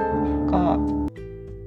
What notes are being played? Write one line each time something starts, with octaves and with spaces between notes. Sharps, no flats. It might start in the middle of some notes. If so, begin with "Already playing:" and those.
Already playing: C#2 G#3 A4 A5
D2
D2
G#3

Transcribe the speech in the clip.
ก็